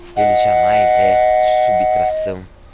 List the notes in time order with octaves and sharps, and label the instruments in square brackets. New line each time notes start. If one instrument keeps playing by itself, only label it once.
[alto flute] D#5 [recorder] F#5